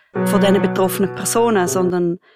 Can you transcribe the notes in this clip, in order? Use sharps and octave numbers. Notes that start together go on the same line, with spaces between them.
B2 F#3
C3